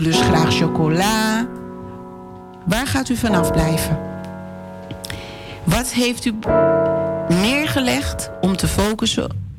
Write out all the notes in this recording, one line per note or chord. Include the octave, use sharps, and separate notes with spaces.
C#3 F#3 B3 F#4
F#2 D3 A#3 E4
F#2 D3 A#3 E4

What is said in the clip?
lust graag chocola. Waar gaat u vanaf blijven? Wat heeft u neergelegd om te focussen